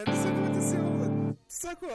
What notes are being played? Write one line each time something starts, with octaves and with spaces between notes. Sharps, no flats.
A2 D3 G3 C4 D4